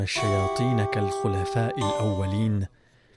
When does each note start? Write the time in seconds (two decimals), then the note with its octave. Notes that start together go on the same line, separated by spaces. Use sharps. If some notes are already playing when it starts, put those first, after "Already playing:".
0.16 E4 F#4 G4 F#5
1.81 D4 C6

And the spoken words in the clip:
الشياطين كالخلفاء الأولين